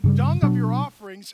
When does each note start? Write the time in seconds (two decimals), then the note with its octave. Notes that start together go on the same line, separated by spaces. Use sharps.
0.04 G2 C#3 G3
0.42 B2 F#3 D4